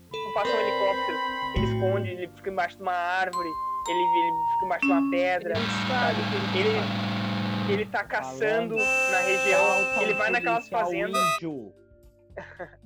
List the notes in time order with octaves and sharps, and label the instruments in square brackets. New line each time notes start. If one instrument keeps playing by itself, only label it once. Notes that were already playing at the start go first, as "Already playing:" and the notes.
[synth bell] A4 [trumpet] B5
[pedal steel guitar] C4 [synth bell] A#4 B4 D5
[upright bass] A2 [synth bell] F#4
[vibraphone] C6
A#5
C#4
[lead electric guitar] A2 G3
[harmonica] C4 [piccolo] E7
[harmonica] E5 D#6